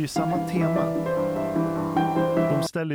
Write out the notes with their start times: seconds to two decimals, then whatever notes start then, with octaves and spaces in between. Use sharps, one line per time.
0.16 E3 F5
0.31 E3 F5
0.56 E3
0.61 E5
0.76 E3 D5
0.96 E3
1.06 C5
1.16 G2
1.35 G2 E5
1.56 E3
1.76 G2
1.96 E3 G5
2.16 E3 C5
2.37 E3 E5